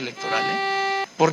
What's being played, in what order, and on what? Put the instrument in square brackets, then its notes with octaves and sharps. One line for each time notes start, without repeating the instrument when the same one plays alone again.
[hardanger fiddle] G4